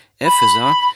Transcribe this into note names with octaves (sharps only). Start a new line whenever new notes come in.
B5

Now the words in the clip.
Epheser